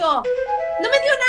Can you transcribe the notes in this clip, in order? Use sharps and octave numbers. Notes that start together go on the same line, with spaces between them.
B4
C5
G#5
E5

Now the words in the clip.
No me dio